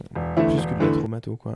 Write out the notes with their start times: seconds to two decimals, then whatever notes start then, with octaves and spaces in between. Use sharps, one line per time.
0.15 E1
0.37 E2 D3 A3 E4
0.58 E1
0.80 E2 D3 A3 E4